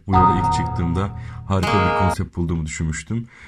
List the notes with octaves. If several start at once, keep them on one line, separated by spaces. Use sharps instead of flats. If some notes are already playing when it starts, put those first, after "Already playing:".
D#1 F2 B2 F#5 A#5 D#6
G#3 A#3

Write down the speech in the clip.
Bu yola ilk çıktığımda harika bir konsept bulduğumu düşünmüştüm.